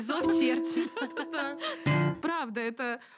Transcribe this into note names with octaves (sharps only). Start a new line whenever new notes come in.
E4 C5
D3 F3